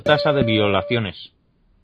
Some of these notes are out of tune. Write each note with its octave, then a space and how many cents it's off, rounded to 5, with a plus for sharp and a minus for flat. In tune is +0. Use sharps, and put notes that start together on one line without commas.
D5 -25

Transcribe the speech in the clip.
tasa de violaciones.